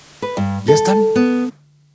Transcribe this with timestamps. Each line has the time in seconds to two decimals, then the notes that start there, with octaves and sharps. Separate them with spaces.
0.22 B4
0.37 G2
0.68 A4
1.16 B3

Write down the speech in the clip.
Ya están.